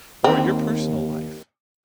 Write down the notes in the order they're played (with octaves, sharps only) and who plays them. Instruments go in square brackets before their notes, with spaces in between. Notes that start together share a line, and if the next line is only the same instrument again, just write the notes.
[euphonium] D#2 [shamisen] C4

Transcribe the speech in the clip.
or your personal life